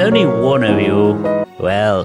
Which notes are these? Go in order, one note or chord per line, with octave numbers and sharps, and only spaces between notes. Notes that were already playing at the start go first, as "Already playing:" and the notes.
Already playing: B2 F#3 C#4
A#4 C#5
G#2 E3 G#3
B4 D#5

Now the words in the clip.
only one of you, well,